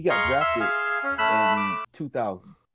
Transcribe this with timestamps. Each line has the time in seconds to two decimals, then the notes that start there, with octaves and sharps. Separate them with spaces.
0.10 G#4 D#5 F5 A#5 C6 C#6
0.41 E5 C6 E6
0.60 G#4 F5
1.03 C#4
1.18 A3 B5 E6 F#6
1.57 D6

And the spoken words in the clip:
got drafted in 2000,